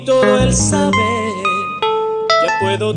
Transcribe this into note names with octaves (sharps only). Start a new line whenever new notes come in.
G#3
B1
G#2
G3
C6
D#6
A4
E5
A5